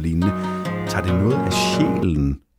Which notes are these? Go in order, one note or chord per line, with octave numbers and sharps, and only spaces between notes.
F#2 F#3 D#4
D#4
G#2 F3 G#3
D#4
F#2 A#2 F#3
C#4
G#3
A#2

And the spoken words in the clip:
lignende, tager det noget af sjælen